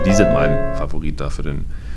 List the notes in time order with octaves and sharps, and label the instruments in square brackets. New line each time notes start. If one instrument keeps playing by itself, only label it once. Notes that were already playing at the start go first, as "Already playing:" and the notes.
Already playing: [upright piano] A#2 F#3 B3 [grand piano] C5 C#5
[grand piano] E5
[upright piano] C#3 F3 A3